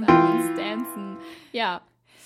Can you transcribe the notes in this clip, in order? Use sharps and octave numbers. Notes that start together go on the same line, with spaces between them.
E3 F4 G5